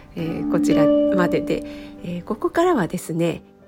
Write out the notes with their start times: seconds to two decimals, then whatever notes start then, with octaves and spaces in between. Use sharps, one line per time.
0.18 D2
0.71 D5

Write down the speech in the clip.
えー、こちらまでで、えー、ここからはですね